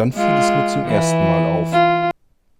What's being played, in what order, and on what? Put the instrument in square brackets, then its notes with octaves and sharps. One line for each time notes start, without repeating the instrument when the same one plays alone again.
[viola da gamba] G#3 F4
E3
F4